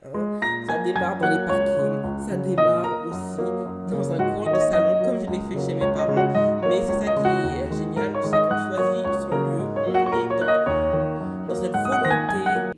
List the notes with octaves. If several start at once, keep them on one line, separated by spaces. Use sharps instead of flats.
G#3
A#2 A#5 A#6
A#3 G#5 G#6
F#2 G#5 G#6
F#3 A#3 F#5 F#6
C#2 C#5 C#6
C#3 G#3
C#2
C#3 F#3
A#2 D#5 D#6
A#3 A#4 A#5
F#2
F#3 A#3
F#2
C#3 A#3
G#2 F#4 F#5
D#3 D#5
A#3 C#5
D#5
F#2 D#5
F#3 A#3
C#2
C#3 F#3 A#3
C#2 C#5
D#5
C#3 G#3
F#4 F#5
G#2 D#5
F#3 A#3 C#5
C#2 C#5
D#5
C#3 G#3
F#4 F#5
D#2
D#3 G#3
G#2 A#4 A#5
C#5 C#6
D#3 G#3
D#5 D#6
G#2 F#5 F#6
F#3 A#3 C#5 C#6
C#2 C#5 C#6
C#3 F#3 A#3 A#4 A#5
G#2
C#5
F#3 A#3
F#4 F#5
C#6
A#2 A#4 A#5
C#5 C#6
A#3 F#6
D#5 D#6
D#2 C#5 C#6
D#3 A#3
F#2
F#3 A#3
G#2 F#5 F#6
D#6
F#5 F#6
D#3 A#3 A#6
G#5 G#6
F#2 G#5 G#6
F#5 F#6
F#3 A#3